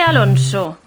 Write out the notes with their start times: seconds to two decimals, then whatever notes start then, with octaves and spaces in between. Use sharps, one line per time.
0.07 C3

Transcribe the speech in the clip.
Alonso.